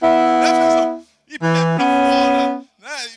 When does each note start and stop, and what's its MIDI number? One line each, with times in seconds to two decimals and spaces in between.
0.03 0.98 59
0.03 0.98 64
1.43 1.78 52
1.79 2.57 59
1.79 2.57 61